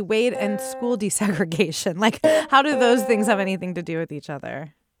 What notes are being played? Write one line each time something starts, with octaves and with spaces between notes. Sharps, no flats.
C4
D#4
C4